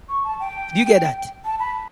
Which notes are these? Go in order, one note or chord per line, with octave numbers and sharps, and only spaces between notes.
C#6
A5
G5
A5
B5